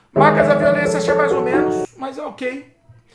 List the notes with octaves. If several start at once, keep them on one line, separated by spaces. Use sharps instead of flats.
D#3 G#3 C#5 E5
C#5 E5
C#5 E5
A4 C#5
A4 C#5
F#4 A4
D#4 F#4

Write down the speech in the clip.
Marcas da Violência achei mais ou menos, mas é ok.